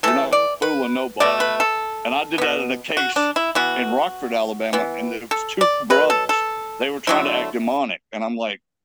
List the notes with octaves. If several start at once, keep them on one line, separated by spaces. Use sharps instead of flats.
E3 A3 A4
D5
B4
B2 A3 D5
B4
A4
B2 B3
F#4
D4
E4
E3 B3 F#4
E3 B3
A4
D5
B2 F#3 B4
A4
A4
D3 F#3 A3 E4